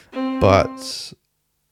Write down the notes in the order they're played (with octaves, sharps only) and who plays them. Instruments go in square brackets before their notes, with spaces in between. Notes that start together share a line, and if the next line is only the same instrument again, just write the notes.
[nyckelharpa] C4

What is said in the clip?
But